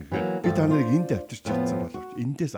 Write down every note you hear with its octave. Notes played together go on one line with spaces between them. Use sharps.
E3 F#3 A#3
D2 G2 F3 A4
D4 F4 C5
F2 A2 D#3 F3 B3
F#4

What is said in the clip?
гэхээр би та нарыг энд авчирч чадсан боловч эндээс